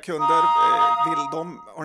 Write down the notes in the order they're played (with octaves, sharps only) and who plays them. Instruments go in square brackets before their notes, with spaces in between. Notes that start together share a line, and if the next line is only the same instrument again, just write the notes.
[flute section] F5 A#5 D#6